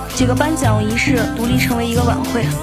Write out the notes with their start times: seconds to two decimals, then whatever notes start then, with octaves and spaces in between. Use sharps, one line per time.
0.19 A1 A2 C4
0.64 A1 A2
1.07 F1 F2 C3 D4
1.51 F1 F2 C3
1.95 F1 F2 D3 C4
2.42 D3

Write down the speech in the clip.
这个颁奖仪式独立成为一个晚会。